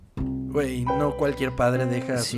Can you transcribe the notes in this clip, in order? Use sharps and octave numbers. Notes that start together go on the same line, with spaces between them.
C2 F4
B4 G5 B5
C4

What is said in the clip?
Güey, no cualquier padre deja a su